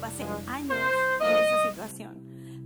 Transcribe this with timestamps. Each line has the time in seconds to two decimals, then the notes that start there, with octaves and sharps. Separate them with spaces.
0.19 G2 F3 G#3
0.70 C3 G3 A#3 C5
1.20 D3 F3 A#3 D#5